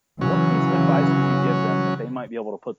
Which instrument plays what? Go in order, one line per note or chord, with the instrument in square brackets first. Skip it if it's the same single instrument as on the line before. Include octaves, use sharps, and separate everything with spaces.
[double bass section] C#3 E3 [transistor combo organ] F#3 C#4